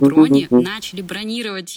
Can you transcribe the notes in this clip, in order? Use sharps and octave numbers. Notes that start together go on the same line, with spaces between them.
C#3
D#3
C#3
B2